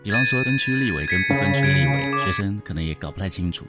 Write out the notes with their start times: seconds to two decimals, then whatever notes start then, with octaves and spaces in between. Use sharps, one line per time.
0.10 G#6 A6 D#7
1.08 G#6 B6 C#7
1.30 C#3
1.63 G#6 D7
2.13 D6